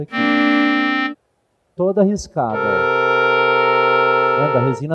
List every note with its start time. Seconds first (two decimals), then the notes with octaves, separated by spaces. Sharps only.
0.12 A#3 C4 D4
2.53 C3 A4 A#4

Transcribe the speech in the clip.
aqui. Toda riscada, ó. Vendo? A resina